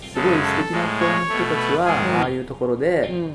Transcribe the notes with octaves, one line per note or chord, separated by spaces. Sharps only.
F#2 C#3 G#3 A4
A4
A2 G#3
C#5
B2 A3
B4
G#2 D#3 G#3 G#4